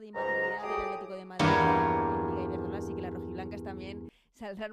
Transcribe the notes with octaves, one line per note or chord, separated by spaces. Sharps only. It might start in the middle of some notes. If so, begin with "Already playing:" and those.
C#2 G#2 A#5
A2 F#3 G4 G#4 D6 D#6
E2 G2 A#3 C#5